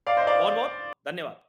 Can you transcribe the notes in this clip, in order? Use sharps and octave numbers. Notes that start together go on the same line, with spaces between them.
D5 F5
C5 D#5
D5 F5